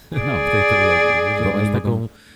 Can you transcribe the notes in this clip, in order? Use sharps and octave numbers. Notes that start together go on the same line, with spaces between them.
G#4 D5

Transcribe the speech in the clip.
no, w tej trylogii, nie? że bo oni taką... Mogą...